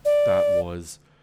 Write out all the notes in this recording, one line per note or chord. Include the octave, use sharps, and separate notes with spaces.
D5